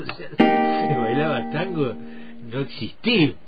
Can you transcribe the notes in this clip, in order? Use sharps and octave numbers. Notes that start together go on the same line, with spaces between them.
A#3 D#4 G4